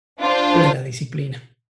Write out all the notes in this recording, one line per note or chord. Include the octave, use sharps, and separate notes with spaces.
D4 F4 C5